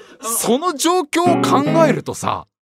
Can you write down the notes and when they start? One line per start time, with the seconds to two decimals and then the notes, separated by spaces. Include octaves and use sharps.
1.26 B2 G3 C#4 D4 F#4 G#4
1.66 A2 D#3 G#3 A3 C4 D#5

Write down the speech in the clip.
その状況を考えるとさ